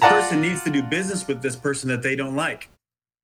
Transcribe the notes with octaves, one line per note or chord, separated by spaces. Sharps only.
F4 D5 F#5 A5 A#5